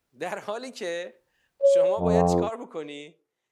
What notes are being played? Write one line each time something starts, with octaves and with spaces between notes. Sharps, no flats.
C#5
F2